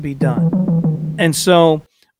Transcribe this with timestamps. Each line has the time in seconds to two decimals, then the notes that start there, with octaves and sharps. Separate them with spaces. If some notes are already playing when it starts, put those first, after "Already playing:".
0.21 D#3
0.37 E3
0.53 F#3
0.68 E3
0.84 D#3